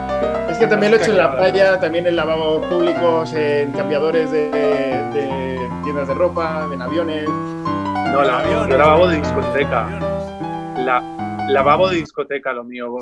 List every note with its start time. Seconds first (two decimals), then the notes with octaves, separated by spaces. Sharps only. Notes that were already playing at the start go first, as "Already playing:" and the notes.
Already playing: C2 F#5
0.09 D5
0.21 A#3 D#5
0.34 E5
0.48 F5
0.60 D#3 F#5
0.99 A1
1.38 D#3 F#5
1.78 A1
2.17 B1
2.57 C4
2.62 C#5
2.71 D5
2.79 D#5
2.87 E5
2.95 B2 F5
3.35 B2
3.74 G3
4.13 C4
4.52 C4 E5
4.63 D#5
4.72 E5
4.92 A#2 F#5
5.11 G5
5.30 F2 A#5
5.57 B5
5.70 F2
5.83 C6
6.09 F2 C6
6.36 C6
6.48 F2
6.61 C#6
6.87 G2 C6
7.26 E3 C#6
7.65 G2 C6
7.85 B5
7.95 F#5
8.05 E3 F5
8.24 D#5
8.39 D#5
8.44 F1 D5
8.71 E5
8.84 F1
8.96 E5
9.23 B2 D#5
9.42 D5
9.61 E2 C#5
10.01 G3 D5
10.27 G5
10.40 E3 G#5
10.53 G5
10.76 F#5
10.79 E3 G5
10.99 G5
11.19 G#2 F#5
11.39 F#5
11.58 D2 E5